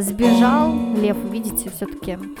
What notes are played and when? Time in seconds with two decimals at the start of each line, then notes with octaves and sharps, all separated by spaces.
0.22 A#2 D3 F#3 A#3 B3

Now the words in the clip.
сбежал. Лев, видите, все-таки